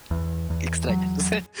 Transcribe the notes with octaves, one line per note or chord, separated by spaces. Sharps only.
E2
E2
F#3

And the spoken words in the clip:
extrañas, no sé,